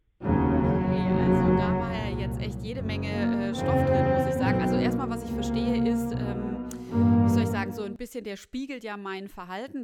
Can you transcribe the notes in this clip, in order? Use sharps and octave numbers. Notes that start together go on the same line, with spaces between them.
F1 D#2 C#3 F#3
F1 D#2 C#3
C2 A#2
F#1 F#2 C#3
A#3
F#1 E2 C#3 C4
B1 B2 C4
A#3
C#2 C3
B1 B2
A1 G2 A#3